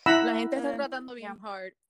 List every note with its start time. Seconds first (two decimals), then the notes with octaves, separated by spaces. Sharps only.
0.06 E4 F#5 A#5 B5 E6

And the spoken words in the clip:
La gente está Eh, tratando bien hard.